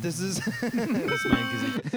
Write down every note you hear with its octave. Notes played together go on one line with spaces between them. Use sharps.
E6 G6 C#7
C4 C#6 F#7